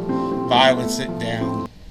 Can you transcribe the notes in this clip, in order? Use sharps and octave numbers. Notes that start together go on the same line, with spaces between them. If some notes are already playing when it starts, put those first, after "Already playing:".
Already playing: F3 G3 A3
C4
C4
B3
A3
F3
C4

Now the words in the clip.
Violet sitting down,